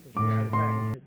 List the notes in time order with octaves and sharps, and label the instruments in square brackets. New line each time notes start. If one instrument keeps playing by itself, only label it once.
[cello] A2 [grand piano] D6
[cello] A2 [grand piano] C6